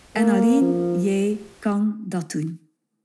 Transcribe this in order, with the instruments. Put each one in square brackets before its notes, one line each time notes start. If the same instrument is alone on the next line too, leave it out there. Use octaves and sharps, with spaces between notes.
[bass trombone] A#3
F3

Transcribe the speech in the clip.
En alleen jij kan dat doen.